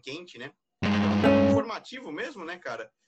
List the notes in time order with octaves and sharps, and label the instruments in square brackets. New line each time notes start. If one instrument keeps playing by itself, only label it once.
[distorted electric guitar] G2 G#3
[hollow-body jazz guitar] A3 C#4